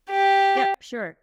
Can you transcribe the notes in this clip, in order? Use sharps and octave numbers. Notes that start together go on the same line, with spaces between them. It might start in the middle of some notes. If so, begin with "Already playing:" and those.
G4